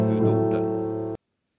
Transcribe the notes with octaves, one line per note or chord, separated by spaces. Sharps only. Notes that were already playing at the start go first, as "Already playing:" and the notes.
Already playing: A2 F#3 A3 C5
A2 F#3 A3